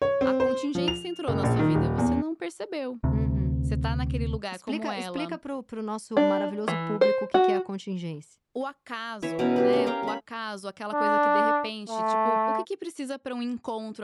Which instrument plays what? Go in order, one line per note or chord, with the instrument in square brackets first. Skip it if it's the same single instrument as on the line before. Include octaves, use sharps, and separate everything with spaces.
[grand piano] C#5
C4
C5
F3
F7
F#1
A#1
D#3
D#1
E2
[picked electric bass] D2 C3
[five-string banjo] D4
E3
C5
F#4
[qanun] E3 C#5 E5
B2 C#4 A#4 B4
D4 G4 B4
C#4 A#4
C#4 F5 G5 A#5
C#4 B5
[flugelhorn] D4
A3